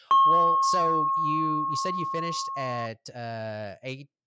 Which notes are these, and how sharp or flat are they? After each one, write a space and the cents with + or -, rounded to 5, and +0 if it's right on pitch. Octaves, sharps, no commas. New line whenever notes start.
C#6 -40